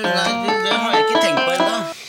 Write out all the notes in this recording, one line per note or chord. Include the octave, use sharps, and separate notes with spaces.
F3
A#3
A4
A#3
A4
E4
C4
E4